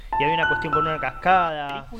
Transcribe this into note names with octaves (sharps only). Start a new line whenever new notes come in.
A5
F#6
E6
E6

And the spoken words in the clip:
y había una cuestión con una cascada.